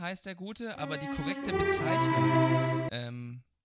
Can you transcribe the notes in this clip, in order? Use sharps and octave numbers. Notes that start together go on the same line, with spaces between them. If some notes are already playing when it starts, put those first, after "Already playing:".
C#4
F2 G4
C3 E4